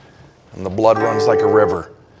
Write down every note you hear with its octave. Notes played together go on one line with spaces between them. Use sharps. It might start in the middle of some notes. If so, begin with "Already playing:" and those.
D3 G4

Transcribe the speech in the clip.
And the blood runs like a river.